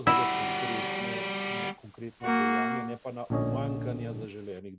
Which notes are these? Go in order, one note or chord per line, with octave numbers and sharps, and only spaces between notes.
G3 E4 F#4
A#3 F#4
A#1 A#2 D3 C#4 C#5 D#5